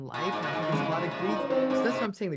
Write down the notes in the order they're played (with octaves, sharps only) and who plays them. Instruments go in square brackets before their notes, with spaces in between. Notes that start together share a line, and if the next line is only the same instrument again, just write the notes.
[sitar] A#2
G#2
A#2
G#2
D#3
[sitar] C#3 [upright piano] G#3
[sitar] C3
A#2
[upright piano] F4
D#4
C#4
[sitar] G2 [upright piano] C4
[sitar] G#2
C3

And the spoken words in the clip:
life and i think there's a lot of grief so that's what i'm saying the